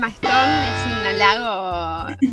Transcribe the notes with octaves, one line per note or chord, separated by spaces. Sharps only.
A4 G5